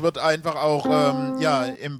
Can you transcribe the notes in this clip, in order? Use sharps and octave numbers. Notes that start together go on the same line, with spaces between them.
C4